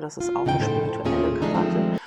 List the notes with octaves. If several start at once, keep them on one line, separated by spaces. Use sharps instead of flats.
F4
D2 C#3 D#4 F#5 G5
F2 A2 C#3 A4 C5
D#2 A#2 A3 C#4 F4 G#4
F3 F#3 G#3 A3 D4 D#4
D#3 F3 G#3 A3 C4